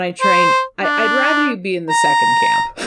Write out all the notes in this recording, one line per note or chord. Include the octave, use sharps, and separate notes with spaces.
C5
D4
A#5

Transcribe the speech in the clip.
I train, I, would rather you be in the second camp.